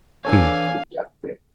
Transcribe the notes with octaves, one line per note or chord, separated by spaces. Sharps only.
E3 D4 A4 C#5 F5 G#5